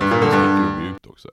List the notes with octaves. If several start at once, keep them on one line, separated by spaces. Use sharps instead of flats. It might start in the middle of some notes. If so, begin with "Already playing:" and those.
G2
A#2
D3
G2